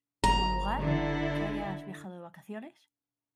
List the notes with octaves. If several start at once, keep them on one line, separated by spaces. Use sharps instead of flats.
G1 A#5
D3 E4